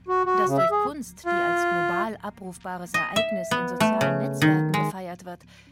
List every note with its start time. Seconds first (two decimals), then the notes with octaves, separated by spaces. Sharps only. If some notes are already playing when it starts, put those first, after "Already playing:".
0.08 F#4
0.25 F#4
0.46 C#3
0.58 E5
0.71 G#4
1.26 F4
2.94 D#5
3.16 E5
3.51 B3
3.80 A3
4.01 C#3
4.41 D#3
4.74 G#3